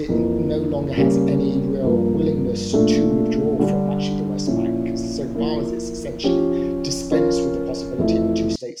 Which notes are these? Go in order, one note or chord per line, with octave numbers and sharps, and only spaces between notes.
F2 E3 A#3
C#3 G3 A#3 C#4 G4
G2 F3 A#3
A#2 A3 D4 A4
D3 G3 D4
A#2 F3 C#4 E4
F3 A#3 E4
F3 C#4 G4
F3 C#4 F4 A#4
F2 E3 A3 E4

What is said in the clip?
it no longer has any real willingness to withdraw from much of the West Bank, so far as it's essentially dispensed with the possibility of a two state